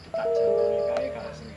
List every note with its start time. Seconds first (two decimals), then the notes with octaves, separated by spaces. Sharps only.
0.14 E5
0.25 A#4
0.36 D5
0.47 G#4
0.59 D5